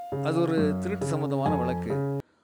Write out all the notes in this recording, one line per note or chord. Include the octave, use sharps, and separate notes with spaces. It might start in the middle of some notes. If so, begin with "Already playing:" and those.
Already playing: F5
C#3
F#2
C#3
F2 G#5
C#3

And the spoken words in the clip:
அது ஒரு திருட்டு சம்பந்தமான வழக்கு.